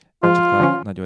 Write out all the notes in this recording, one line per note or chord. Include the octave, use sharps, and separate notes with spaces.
F3 G#3 F4
D3 F3 C#4